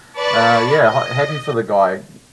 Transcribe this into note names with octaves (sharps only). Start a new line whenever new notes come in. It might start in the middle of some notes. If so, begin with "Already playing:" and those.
B4 D5 A5 B5 C#6 A6
D#5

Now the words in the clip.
Uh, yeah, happy for the guy.